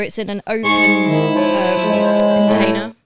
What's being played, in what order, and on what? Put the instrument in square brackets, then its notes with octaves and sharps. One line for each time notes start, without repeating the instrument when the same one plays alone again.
[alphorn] G#2 [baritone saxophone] G#3 [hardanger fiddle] C#6
[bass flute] D#3 [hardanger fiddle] E4
[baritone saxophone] F3 [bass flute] C#5
[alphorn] G#3
[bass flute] C#5
[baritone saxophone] A2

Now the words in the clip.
it's in an open um, container,